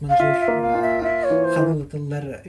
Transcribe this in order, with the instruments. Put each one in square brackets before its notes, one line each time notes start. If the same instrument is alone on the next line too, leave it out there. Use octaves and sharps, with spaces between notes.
[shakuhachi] F5
[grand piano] F4 [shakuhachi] E5
[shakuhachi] E5
[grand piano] A#3
[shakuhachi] F5
[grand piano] F4
[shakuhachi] E5
[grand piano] F4 [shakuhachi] E5
[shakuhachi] C#5
[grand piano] E3
[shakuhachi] C5
[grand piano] E3